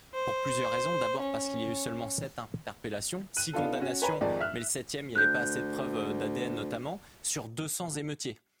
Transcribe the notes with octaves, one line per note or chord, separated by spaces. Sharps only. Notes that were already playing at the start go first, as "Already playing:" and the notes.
C5
C#4
F#6 D#7
B3 D4 D#4 F4 A4
C#4 F#4
B4 C#5 G#5 A#5 B5
G#1 F2 G#2 G#3 D5 A5
E5 F6 F#6
D2 F#6 G6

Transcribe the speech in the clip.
pour plusieurs raisons. D'abord parce qu'il y a eu seulement sept interpellations, six condamnations, mais le septième, il n'y avait pas assez de preuves euh, d'ADN notamment, sur 200 émeutiers.